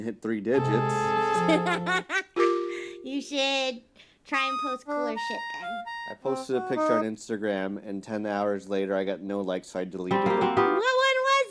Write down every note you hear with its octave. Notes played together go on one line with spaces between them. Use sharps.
C3 G#3 G#4 A4
F3
F4 G4 A#4 D6
D#6
D4
A#5
A#5
F5
A#5
C4
F#4
D#4
G3 C4
A#3 G4
C4 F#4
B3 F4 G4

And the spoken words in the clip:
hit three digits. You should try and post cooler shit then. I posted a picture on Instagram, and 10 hours later, I got no likes, so I deleted it. What one was